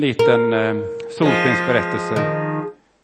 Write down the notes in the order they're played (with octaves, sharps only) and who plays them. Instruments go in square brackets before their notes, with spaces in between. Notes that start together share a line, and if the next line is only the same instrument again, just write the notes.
[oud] A#4
[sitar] F3 G#3
[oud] D#3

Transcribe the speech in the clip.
liten eh, solskensberättelse